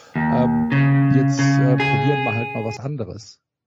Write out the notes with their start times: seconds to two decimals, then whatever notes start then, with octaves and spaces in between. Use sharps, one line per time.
0.16 D#2
0.72 C#3
1.39 C#3
1.80 G#4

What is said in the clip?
ähm, jetzt äh, probieren wir halt mal was anderes.